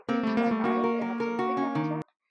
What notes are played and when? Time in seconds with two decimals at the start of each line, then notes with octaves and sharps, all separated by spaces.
0.09 A#3 C4
0.23 G3 A3
0.37 A#3
0.46 G3
0.51 A3
0.64 A#3 F#4
0.84 A#4
1.01 A#4
1.20 A#4
1.39 F#4
1.57 C#4
1.75 D#3